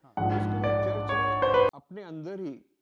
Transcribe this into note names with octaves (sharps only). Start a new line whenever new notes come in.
A#1 G#2 F3 F#5
D5
C#5
C5
B4